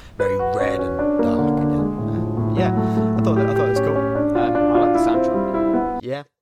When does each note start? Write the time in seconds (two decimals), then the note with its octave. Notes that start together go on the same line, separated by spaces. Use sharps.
0.20 B4
0.39 F#4
0.60 C#4
0.79 C#4
0.99 D4
1.19 A#3
1.38 D3
1.58 D3
1.78 G#3
1.98 A2
2.18 F3
2.37 A2
2.57 F#3
2.77 A3
2.97 A3
3.16 A2
3.36 G4
3.56 G4
3.76 C#4
3.96 C#4
4.15 D4
4.35 F4
4.55 D4
4.75 F4
4.95 E4
5.14 C4
5.34 G3
5.54 E4
5.74 B3